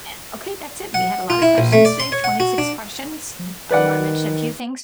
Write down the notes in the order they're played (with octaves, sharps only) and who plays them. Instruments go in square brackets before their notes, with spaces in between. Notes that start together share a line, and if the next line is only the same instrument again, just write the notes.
[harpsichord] F#5
F4
E4
A#1
A3
D5
C6
C#5
F#5
F#4
D4
[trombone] D#3 [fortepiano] B4 D5 F#5